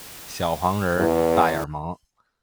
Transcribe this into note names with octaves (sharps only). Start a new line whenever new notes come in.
E2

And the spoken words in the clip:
小黄人大眼萌，